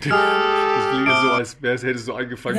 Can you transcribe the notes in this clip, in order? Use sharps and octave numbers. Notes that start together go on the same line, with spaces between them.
G#3 G4 A4 D#6 F6
C3 A3 D6 D7 G7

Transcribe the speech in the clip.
Mhm. Es klingt so, als wäre es hättest du angefangen.